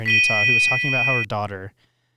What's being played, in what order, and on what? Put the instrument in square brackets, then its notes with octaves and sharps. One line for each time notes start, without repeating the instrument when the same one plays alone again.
[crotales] B6 D#7 G7